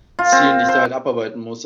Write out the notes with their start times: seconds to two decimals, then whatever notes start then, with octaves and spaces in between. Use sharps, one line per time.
0.19 F4
0.32 C4
0.69 C5